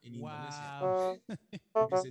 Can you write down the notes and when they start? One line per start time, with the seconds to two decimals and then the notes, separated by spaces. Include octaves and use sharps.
0.81 F#3
1.76 A3
1.92 F#3